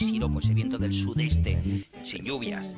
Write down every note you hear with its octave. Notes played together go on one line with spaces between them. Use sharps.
A3
D2
A2
C4
G2
D#3
E2
E1
G2